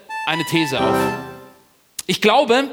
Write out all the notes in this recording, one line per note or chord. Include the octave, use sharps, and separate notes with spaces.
A5
B5
A5
E2 C3 G3 C4 G5
G5
A5